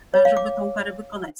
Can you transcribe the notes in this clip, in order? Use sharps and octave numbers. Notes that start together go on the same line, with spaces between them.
C#5
F5
D6